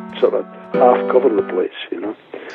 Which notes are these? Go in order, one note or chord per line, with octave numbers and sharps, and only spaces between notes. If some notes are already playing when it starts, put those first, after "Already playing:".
Already playing: F#3 A3
G3 B3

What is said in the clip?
sort of half cover the place, you know.